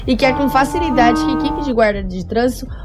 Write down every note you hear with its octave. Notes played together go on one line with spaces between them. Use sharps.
D#3 D4
D#3
D4
D#3 D#4
D#3
D4